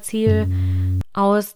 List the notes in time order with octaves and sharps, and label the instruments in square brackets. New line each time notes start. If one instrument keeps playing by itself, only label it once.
[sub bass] F#2